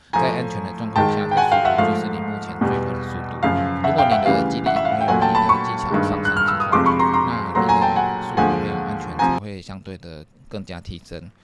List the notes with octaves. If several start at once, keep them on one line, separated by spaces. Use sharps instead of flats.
A2 F3 A3 G#5 A#5
G#2 D#3 G#3 G5 A5
G5
F#5 G#5
F5 G5
E5 F#5
G#2 F3 A3 F5
E2 B2 G3
F#2 C#3 F3 F5
E5 F#5
F5 G5
E5 F#5
D2 C#3 E3 G3 F5
E5 F#5
E5
F5
F#5
G5
A#2 F#3 A3 F#5 G#5
G5 A5
A5 B5
B5 C#6
G2 D#3 G#3
F#6
F6
E6
D#6
F2 C3 F3 G#3 C6 D6
B5 C#6
A#5 C6
A#5 C6
A#2 F#3 A3 A#5 C6
G#5 A#5
G5 A5
F#5 G#5
D#2 D3 F3 G#3 F#5 G#5
C3 F3 G#5 A#5